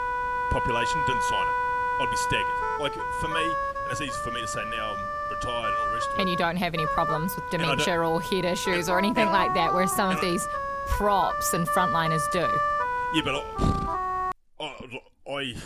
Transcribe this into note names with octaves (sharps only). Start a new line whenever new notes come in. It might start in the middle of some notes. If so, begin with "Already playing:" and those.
Already playing: B4
A4
B4
D5
C#5
C#5
C#5
D5
D5
C#5
D5
C#5
D5
A4
B4
A4
E4
E4
F#4
G4
F#4
D5
C#5
B4
E5
D5
D5
D5
D5
B4
A4
G4
A4
G4
E4
F#4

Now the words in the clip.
population didn't sign it. I'd be staggered. Like for me, and it's easy for me to say now I'm retired and all the rest of it. And you don't have any problems with dementia or head issues and, or anything and, like that, whereas some of these props and frontliners do. Yeah, but I, I, I,